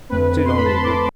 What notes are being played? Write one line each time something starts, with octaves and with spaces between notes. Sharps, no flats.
F2 D3 A3 C4 B4
C6
B5
A5
C6
D6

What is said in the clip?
这样的一个